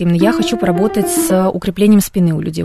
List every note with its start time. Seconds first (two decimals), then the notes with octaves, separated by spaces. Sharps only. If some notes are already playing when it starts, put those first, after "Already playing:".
0.21 E4
0.41 F4
0.62 F4
0.75 G4
0.89 G4
1.03 F4
1.17 E4
1.30 C#5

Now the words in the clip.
Именно я хочу поработать с укреплением спины у людей.